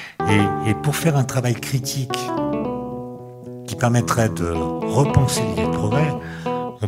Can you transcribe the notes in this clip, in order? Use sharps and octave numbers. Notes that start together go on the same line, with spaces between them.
E2 G4
A4
G4
D2
D2
C#3
C#3
D2
C#3
B2 F#4
E4
C#2 D4
A3
B2 B3
B2
B2
B2
E3
E2
E2
E3 B3
E3 A3
A3
E2 B3
B2 A3
A3
E2 B3
E2 B3
E2
B2 B3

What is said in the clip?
Et, pour faire un travail critique qui permettrait de repenser l'idée de progrès, on